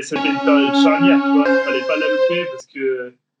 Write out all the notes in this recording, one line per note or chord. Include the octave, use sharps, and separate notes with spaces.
C#4
C5